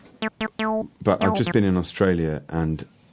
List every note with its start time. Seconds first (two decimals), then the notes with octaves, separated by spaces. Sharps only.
0.22 A3
0.41 A3
0.59 A3
1.21 A3
1.34 G3
1.47 F3